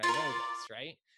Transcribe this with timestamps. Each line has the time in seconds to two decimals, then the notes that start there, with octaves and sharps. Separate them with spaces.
0.03 F4
0.08 A#4
0.14 D5